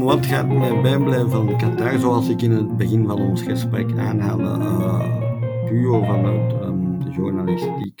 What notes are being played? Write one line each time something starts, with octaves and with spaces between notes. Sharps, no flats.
C3 F4
C3
F#4
C3
G#4
F#3
C5
C3 A#4
F#3
C3 A#4
C3
A#2 C5
A#2 G#4
F3 F#4
F3 F#4
A#2 C4
F3
F3
A#2
F3
A#2
A#2
F3
A#2 C4
F3
A#2 C4
A#2
A#2 A#3
F3
C4
A#2
D#4
F3
A#2 C#4
F3
D#4
F3
C#5
A#2
A#2 D#5
A#2 C#5
A#2
A#2 C5
F3
A#2
F3 F5
D#5
A#2 C#5
F3 C5
C#3
C#3
C#3
C#3
C#3
F3
F3
F3 A#4
C#3 G#4